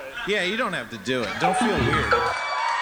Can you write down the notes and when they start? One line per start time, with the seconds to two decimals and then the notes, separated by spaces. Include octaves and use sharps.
1.44 G#4 F#5
1.61 A#3
1.77 D2 A#2
1.93 D#6
2.11 A#4 G#5 E6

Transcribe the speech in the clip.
Yeah, you don't have to do it. Don't feel weird.